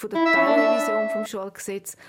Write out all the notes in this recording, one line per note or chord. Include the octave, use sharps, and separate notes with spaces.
E4
E5
C#4
D4
E5